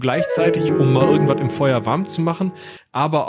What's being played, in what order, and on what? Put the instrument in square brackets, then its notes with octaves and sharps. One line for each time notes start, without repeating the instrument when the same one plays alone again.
[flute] D#5
C#5
B4
[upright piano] E3 [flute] A4
[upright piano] E3 [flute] A4
[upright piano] D#3 F#3 [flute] G#4
[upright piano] E3 G#3 [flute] F#4
[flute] A4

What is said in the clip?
gleichzeitig, um mal irgendwas im Feuer warm zu machen, aber